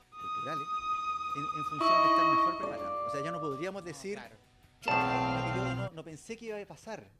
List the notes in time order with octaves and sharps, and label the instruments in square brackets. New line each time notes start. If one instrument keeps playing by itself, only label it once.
[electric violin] D#6
[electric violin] D#4 D#5 [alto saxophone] E4 [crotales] C#6
[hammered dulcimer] D5 F5
[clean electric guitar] B1 A5 [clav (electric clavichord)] E2 A2 [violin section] C4 [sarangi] F5